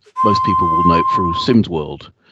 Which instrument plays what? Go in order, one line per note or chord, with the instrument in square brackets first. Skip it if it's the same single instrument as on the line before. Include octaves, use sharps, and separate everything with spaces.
[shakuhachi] C6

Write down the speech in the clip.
most people will note through Sims World,